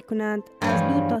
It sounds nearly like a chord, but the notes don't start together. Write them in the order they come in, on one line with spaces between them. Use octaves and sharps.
G2 F#3 F3 E2